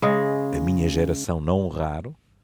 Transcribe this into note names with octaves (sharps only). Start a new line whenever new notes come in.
C#3 G#3